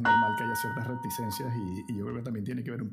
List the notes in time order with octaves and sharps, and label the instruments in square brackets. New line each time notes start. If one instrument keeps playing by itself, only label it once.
[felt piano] A#5 F#6